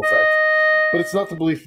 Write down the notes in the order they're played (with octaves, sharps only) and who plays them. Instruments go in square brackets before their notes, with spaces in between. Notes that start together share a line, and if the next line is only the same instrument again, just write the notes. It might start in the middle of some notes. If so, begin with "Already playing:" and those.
[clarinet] D#5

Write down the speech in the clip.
effect. But it's not the belief